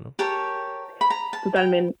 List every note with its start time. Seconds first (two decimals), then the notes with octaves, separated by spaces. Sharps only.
0.19 G4 A#4 C#5 A5
1.01 B5
1.10 A#5
1.33 A5
1.56 G5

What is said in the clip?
no? Totalment.